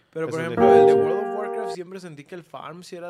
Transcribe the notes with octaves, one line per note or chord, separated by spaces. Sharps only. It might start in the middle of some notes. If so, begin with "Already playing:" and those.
A#3 G4